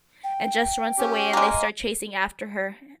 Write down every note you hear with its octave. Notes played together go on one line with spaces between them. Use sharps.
G5
C#4 G4
G#3 A#3 D6
D#5